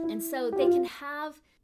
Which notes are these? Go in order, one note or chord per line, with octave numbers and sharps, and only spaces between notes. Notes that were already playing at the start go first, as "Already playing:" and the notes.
Already playing: E4
G4
F4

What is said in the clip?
And so they can have